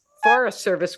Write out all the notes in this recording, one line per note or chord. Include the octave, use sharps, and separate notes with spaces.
G#5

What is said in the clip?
Forest Service